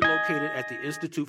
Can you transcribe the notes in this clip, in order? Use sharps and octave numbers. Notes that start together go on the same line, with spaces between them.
D#5 G#5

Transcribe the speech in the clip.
located at the Institute